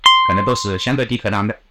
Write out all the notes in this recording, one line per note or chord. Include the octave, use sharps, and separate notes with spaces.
C6